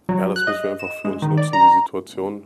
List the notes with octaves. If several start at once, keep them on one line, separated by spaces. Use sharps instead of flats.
F#3
F#6
D#5
E7
G#3
D#3
D5
A#5